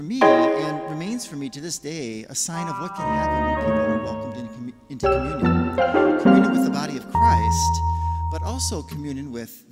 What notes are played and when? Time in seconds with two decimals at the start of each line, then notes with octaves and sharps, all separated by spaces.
0.21 E4 G#4 C#5 D#5 G5 C6
2.54 G3
2.98 D2 D#4
3.56 D#2 G#2 A3 C#5
5.03 C2 G4 C#5 G5 E6 E7
5.42 F2 B3 A5 E6
5.78 C5 F5 G5 F6
5.94 D#4 F4 G4 A4 C#5 F5
6.25 G3 A#3 C4 G4 F5 F6
7.14 E2 A#5